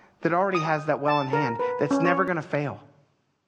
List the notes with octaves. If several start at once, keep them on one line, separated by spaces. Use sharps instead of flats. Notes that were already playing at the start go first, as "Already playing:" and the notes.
D#6
A5
A#4
B4
C#4
C#5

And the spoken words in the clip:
that already has that well in hand, that's never going to fail.